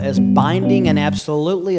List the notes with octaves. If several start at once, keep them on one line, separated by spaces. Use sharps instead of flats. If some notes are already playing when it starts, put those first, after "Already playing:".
Already playing: G2
G3 B3
B2
B3 D4
G2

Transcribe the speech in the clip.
as binding and absolutely